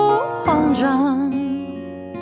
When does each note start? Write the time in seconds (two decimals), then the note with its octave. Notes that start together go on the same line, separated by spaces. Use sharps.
0.09 A#4 D#5 F5
0.45 D#2 A#2 B3 C7
0.72 C4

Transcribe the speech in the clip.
慌张，